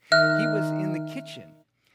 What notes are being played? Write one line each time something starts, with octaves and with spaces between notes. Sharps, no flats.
D#3 E5 F6 F#6